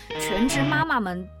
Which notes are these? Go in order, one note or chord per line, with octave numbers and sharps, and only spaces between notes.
D#4 A#4
C#3 F#3 E4